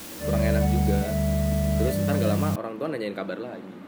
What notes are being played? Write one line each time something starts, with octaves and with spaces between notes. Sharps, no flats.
D2 D3 G3 D5
F#5
D2 D3 G3 E5
G2 E3 G3 D5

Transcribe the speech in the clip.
kurang enak juga terus ntar gak lama orang tua nanyain kabar lagi